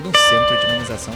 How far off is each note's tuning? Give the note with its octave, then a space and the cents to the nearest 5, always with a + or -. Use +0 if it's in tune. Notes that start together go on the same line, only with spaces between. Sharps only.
D5 +15